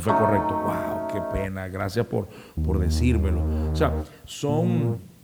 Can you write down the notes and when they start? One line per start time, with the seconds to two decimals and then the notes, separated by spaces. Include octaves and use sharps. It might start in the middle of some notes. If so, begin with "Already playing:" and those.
0.09 F#3 A3 C#4 D#4
2.57 D#2
4.49 A#2